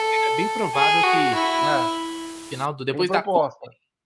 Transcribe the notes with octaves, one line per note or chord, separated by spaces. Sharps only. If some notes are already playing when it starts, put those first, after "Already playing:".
Already playing: A4
G#4
F#4
E4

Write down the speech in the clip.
É, é, bem provável que é. final do depois da proposta.